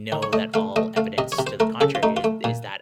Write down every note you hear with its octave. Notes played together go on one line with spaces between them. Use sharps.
D#3
C#5
A3 D#5
A3 F5
A3 D#5
A3 F5
C3 D#5
C#5
C3
C5
A3 A#4
C#3 A4
F4
A3 D#4
F4
A3
A#2